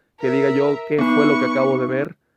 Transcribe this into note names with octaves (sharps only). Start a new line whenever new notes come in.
A#4 E5
B3 D#4 B4 C#6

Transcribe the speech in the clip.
que diga yo qué fue lo que acabo de ver.